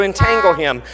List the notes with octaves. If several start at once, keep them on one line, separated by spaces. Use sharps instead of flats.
C#4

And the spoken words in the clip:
entangle him